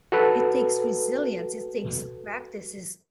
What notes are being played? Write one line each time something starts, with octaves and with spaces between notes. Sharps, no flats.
F#4 A4 B4